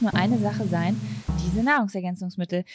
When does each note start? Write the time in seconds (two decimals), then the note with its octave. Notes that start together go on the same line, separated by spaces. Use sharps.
0.13 A#2 C#3 G#3 A3
1.28 C#2 D#3 E3 F#3